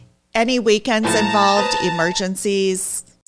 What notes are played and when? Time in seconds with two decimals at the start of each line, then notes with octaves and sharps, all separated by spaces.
1.05 A2 F3 A3 A5 A#5
1.57 B4 C5 D#6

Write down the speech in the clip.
Any weekends involved, emergencies?